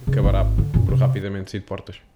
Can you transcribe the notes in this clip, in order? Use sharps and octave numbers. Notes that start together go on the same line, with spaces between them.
C#3
G#1 E4
D3
F#2 A#2
C3